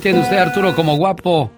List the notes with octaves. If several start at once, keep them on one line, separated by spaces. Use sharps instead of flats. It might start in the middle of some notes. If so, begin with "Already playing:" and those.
B3